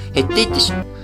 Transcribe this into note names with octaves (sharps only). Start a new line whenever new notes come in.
F#2
F4
F2
F#3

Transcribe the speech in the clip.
減っていってしまう。